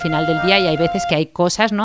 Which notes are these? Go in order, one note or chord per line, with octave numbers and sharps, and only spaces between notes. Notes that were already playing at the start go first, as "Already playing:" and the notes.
Already playing: F5
G3 A#3 D#4 G4
C4 F5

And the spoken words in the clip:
final del día y hay veces que hay cosas, ¿no?